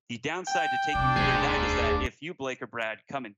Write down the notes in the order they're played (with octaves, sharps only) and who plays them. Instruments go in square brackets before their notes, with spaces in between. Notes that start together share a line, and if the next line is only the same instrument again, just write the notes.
[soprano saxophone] G5
[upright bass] C3 [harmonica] D4 D6
[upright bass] E1 D2 [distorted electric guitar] G#4 C5